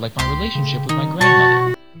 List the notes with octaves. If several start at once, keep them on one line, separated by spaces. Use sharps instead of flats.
C#2 G4 C6
C#3
D#3 D#4
B2 F#4 C#5 A5 C#6